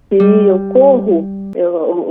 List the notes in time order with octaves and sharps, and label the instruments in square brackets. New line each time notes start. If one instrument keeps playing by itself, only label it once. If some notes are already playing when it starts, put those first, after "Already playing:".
[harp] G3